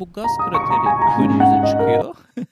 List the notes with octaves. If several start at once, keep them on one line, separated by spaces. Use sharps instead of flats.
A#5
D#6
C#6
A#5
G#5
A#5
G#2 G#3 C#4
F#5
D#5
A#4